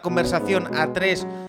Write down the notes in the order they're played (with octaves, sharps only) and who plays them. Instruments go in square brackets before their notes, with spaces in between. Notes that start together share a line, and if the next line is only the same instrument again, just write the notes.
[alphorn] B2 [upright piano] B3
[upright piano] C#4
[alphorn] G#2 [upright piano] B3
[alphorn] B2 [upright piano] G#3
[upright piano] F#3
F#3
F#3